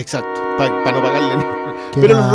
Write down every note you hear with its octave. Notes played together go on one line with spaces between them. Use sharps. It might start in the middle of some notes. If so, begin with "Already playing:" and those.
C#4 D#4 F#4 A#4 B4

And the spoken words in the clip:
Exacto, para no pagarle a ni- Pero era- los